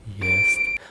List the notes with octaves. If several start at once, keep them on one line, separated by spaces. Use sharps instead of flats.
D7